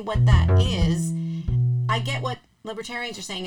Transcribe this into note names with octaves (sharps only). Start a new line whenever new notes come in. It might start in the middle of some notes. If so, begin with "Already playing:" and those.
B2
E2
F#2
F#2
E3
B2